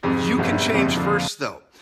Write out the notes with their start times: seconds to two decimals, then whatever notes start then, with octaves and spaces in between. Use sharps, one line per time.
0.03 F2 G#2 C3
0.38 G1 A#2 D3
0.65 C3
0.73 F2 A#2 D3
0.97 D3 F3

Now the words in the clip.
You can change first, though.